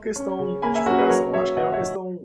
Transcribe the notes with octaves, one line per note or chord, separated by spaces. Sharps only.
C#4
C#3
A#3 G#5 B5
E5 G#5
C#4 F#4 A#4
G#4 B4
F#3 A#4 C#5
F#3 C#5 E5
D#3 D#5 F#5
C#5 E5
D#3